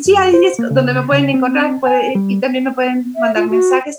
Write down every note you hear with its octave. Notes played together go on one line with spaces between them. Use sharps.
F#2
C5
A#3
C#3
C#3
C4
G#5
G3
E5
F4
F#4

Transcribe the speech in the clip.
sí, ahí es donde me pueden encontrar. y también me pueden mandar mensajes